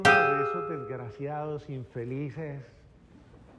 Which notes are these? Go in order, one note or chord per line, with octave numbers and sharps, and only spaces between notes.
G4 G#4 F5 D#6 E6